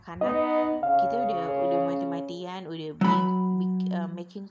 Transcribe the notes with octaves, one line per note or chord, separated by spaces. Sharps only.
B3 D#4 D#5
C#3 F5
F#3 B5